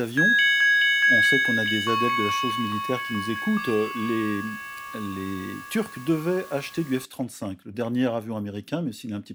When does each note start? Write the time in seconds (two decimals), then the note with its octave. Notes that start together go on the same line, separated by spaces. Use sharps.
0.17 G#6
0.39 C#7 F#7
0.60 G#6
0.81 C#7 F#7
1.02 G#6
1.23 C#7 F#7
1.45 G#6
1.66 C#7 F#7
1.87 C#6
2.08 G#6 C#7
2.30 C#6
2.50 G#6 C#7
2.72 C#6
2.93 G#6 C#7
3.15 C#6
3.36 G#6 C#7
3.57 D6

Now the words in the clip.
avions, on sait qu'on a des adeptes de la chose militaire qui nous écoutent, les, les Turcs devaient acheter du F-35, le dernier avion américain, mais s'il est un petit